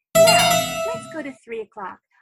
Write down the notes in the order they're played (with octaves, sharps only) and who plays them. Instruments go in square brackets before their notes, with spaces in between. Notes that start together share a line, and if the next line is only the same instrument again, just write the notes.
[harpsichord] E5
F5
F#5
E5